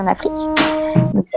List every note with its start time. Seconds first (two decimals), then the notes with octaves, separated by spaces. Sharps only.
0.21 D#4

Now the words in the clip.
en Afrique. Donc,